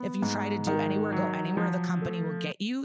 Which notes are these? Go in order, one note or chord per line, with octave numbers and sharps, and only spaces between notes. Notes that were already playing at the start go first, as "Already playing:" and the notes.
Already playing: B3
G#2
D#3
F#3
F3
A3